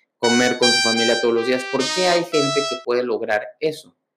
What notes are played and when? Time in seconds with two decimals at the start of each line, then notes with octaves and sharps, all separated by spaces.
0.24 F#5
0.63 G5
0.96 G5
1.37 G4
1.79 D#4
2.34 E5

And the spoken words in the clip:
comer con su familia todos los días. ¿Por qué hay gente que puede lograr eso?